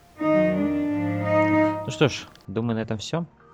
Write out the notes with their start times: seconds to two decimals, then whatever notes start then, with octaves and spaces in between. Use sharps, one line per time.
0.20 F2 D#3 D#4
0.55 D4
0.90 G#2 F3
1.24 D#4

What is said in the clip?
Мгм. Ну что ж, думаю, на этом все.